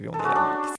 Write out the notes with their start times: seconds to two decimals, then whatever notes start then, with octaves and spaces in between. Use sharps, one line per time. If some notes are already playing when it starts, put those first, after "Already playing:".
0.14 A4
0.19 G#3
0.25 F#4
0.30 C#4
0.35 D4